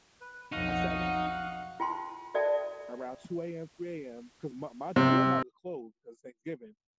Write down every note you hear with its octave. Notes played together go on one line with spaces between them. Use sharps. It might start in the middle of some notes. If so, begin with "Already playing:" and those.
B4
B1 F2 D#4 F#4 F5 F#5
F4 G5 A5 C6
F#4 A4 D5 E5 G5 A5
C3